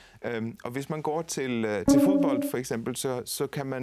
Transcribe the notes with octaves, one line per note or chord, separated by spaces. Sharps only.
C#4 D4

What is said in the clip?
Øhm, og hvis man går til, øh, til fodbold for eksempel, så, så kan man